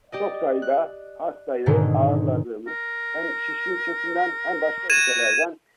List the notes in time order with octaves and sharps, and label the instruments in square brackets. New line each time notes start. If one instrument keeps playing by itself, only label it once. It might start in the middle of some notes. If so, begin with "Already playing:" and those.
[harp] G4 D5 D#5
F#6
G#2 B2 D3 D#3 G#3 C4
[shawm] A#4
[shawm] F#4 [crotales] G#6 D#7 E7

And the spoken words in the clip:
çok sayıda hastayı ağırladığımız hem Şişli ilçesinden hem başka ilçelerden